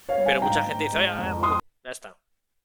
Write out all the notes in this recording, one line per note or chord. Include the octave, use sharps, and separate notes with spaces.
C#5 F5
G3
F5 G#5
G#2 G5 A#5
G#2
G#3
F2
F3 C6 D#6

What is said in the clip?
pero mucha gente dice, oye, ya está.